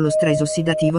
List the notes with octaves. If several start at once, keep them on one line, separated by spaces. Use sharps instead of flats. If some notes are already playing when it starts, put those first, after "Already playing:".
D#5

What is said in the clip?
lo stress ossidativo